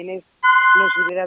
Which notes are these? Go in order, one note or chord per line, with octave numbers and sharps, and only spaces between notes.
C6 F#6